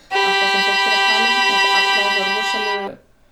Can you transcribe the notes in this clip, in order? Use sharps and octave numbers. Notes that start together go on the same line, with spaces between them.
G4 B5